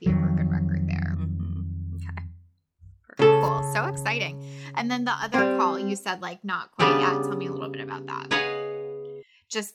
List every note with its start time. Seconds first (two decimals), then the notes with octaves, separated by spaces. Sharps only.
0.06 F2 D#3 F#3
3.19 C#3 A4
5.34 G3 C4
6.79 C#3 G3 B3 D4 B4
8.31 G#4 B4 C#5 D#5 F5 F#5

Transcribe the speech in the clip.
be a broken record there. Mm-hmm. Okay. Perfect. Cool. So exciting. And then the other call, you said like not quite yet. Tell me a little bit about that. Just